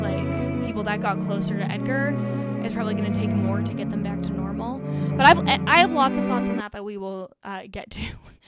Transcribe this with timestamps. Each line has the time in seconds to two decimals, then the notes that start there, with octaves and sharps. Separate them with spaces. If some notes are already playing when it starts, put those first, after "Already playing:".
Already playing: F2 C#3 F#3 B3 E4
0.73 D#3 F#3 A3
1.74 B2 G#3 C#4
2.75 G#2 E3 G3 A#3
3.75 D2 C#3 F3
4.77 F2 D3 G3
5.78 G3 B3 D4 G4